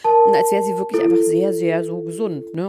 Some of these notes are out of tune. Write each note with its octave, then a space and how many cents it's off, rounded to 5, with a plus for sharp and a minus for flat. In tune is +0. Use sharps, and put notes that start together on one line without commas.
A#4 +0 A5 +0
E4 +45 A4 +5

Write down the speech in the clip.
und als wäre sie wirklich einfach sehr, sehr so gesund, ne?